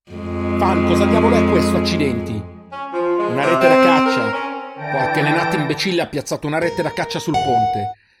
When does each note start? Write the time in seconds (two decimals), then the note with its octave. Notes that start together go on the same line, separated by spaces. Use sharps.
0.12 F2 G#3
2.70 C#4
2.92 F3
3.18 G#3
3.41 C3
3.60 C4
4.06 A#4
4.33 C#4
4.76 D3 E3 G5 A5 A#6 D7
6.62 A#4
7.34 F#5